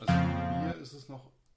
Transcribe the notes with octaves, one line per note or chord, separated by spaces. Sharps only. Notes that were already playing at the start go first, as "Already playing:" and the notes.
F2 C#3 F3 C4 F5